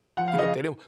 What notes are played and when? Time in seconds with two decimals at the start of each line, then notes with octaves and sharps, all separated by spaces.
0.17 F3 F#5
0.28 F5
0.33 C#3
0.39 D#5